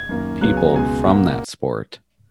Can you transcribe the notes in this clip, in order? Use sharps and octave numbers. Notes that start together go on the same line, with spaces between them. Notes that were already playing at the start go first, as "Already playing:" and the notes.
Already playing: G#6
F#2 D#3 A#3
C#2 C#3 F#3 B3 F#6
G#5
A#5
C#2 B2 G#3 B3 G#5
A#2 A#3 F#5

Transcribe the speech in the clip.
people from that sport,